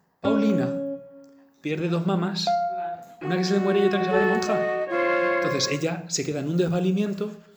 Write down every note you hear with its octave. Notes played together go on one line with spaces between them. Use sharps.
C#4
F5
F#4
A4
D#5
F4 C5 C#5